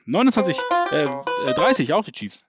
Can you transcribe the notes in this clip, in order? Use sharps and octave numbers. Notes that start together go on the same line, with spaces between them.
C4
B4
F4
G4
C#3
B4
D#5
C5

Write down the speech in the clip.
29, äh, 30 auch die Chiefs.